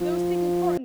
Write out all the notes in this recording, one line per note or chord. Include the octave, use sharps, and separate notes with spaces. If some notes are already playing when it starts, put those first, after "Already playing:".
F3